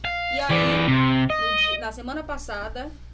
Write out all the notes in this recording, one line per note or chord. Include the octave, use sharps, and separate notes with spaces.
F5
E3 D5
C3
D#5